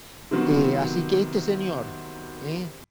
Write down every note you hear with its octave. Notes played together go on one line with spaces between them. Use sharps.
C3 D#3 F#3 B3 C4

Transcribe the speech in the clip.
Eh, así que este señor eh,